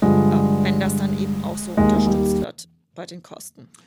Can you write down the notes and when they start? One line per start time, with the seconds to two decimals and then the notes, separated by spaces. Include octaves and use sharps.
0.02 G2 D3 F3 G#3
1.77 D#2 D#3 G#3
1.96 G#3
2.07 G3